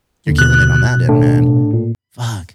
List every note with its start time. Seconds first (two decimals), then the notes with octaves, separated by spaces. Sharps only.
0.27 D#2 D3
0.38 B2 F#6
1.09 A2 D4
1.73 A#2